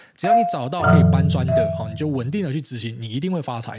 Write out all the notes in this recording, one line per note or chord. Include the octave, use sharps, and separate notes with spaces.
F5
F#2 A#2 D#3 F3
E5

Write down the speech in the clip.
只要你找到可以搬砖的哦，你就稳定的去执行，你一定会发财。